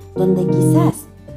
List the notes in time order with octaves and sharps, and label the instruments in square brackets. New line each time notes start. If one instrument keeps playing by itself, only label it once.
[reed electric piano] D#3 F#3 C4 F#4 A#4
C3 F3 A#3 D#4 A#4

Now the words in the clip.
donde quizás,